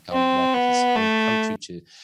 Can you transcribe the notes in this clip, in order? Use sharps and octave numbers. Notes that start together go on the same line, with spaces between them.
C4
B3
A3